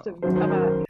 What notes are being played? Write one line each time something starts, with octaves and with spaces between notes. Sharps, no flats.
F#2 D#3 F#3 C5
C5
A#4